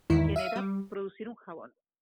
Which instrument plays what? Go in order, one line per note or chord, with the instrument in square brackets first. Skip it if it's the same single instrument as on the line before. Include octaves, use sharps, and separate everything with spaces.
[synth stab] E2 G#2 D#3 E4
E5 F5 D#7
G3